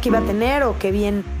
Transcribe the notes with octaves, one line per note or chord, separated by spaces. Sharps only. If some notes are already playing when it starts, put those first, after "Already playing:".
G#2 F#3 A#3 D#4 C#6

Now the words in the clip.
Que iba a tener o que bien